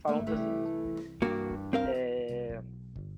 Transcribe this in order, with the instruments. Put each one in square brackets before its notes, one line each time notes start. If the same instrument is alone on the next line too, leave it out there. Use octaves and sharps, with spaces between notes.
[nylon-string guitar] A3 A#3
E3 A3
[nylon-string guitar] G2 D4 [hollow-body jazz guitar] A#3 F#4
[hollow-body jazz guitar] C4 A#4 F5